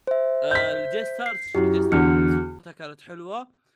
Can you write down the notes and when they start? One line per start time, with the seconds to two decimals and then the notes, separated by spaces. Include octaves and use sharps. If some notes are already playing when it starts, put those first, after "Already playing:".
0.07 C5 E5
0.51 G6 B6
1.26 C7
1.55 F#2 E4 F#4 G4
1.92 E2 D3 F#4 F6 C#7